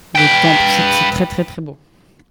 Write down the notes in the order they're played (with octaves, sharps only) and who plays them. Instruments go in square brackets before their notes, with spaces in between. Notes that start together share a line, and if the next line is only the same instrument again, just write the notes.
[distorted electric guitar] B4 G5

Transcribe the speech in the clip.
temples c'est, très très très beau